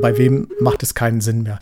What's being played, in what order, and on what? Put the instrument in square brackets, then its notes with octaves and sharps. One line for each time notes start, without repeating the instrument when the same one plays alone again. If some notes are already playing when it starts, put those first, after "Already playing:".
Already playing: [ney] G#4
F#4
G#4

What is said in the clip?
bei wem macht es keinen Sinn mehr.